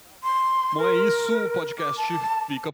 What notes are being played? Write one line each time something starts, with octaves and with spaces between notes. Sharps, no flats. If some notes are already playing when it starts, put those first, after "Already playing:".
C6
A#4
D6
A5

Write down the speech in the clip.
Bom, é isso. O podcast fica